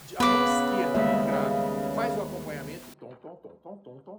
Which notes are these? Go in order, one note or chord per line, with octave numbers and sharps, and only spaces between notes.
C#3 B3 B4 D6
D#2 G3 G#3 E5